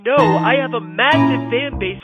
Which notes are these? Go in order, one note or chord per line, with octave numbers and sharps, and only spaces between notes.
E3 D#4 A5 C6 A#6
A#2 C#4 E4 G#5 A#5 D6
C2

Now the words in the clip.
know I have a massive fan base